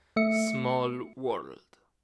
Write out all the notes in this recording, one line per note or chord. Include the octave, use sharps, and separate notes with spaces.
A3 E5 C#7